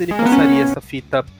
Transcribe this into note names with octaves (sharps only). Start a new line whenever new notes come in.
G#3
A#3
B3
C#4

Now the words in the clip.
ele passaria essa fita